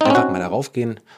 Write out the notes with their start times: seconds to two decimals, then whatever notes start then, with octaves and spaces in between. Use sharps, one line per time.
0.01 D#4
0.05 C4
0.10 C#4
0.15 F#4